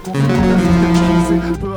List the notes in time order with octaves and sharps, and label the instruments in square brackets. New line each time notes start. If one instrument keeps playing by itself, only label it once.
[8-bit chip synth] C#3 [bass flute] A#3
[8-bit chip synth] F#3
F#3
[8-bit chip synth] F3 [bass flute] E4